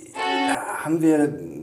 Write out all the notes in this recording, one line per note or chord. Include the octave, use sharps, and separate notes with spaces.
C#4 F#4 A4